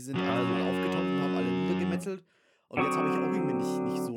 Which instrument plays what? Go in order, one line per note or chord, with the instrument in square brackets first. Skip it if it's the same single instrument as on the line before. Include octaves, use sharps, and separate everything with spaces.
[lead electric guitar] F#3 C#4
[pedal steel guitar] D3 F#3 C4 C#6 D#6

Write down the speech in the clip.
sind einfach also, mal aufgetaucht und haben alle niedergemetzelt. Und jetzt habe ich auch irgendwie nicht, nicht so